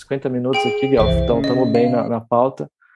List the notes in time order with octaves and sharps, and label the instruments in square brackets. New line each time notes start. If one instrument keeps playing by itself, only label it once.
[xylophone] G#4 G5 D7
[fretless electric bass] F#1 C2 E3 [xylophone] C5 E5
[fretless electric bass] C#3
[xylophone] D#5
F5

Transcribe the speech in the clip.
50 minutos aqui, Guelph, então estamos bem na, na, pauta,